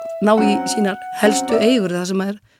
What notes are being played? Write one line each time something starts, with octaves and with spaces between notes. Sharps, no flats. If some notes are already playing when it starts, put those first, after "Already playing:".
Already playing: E5
F#2 F#3 C4 F#5
F#2 F#3 C4 F#5
D5
E5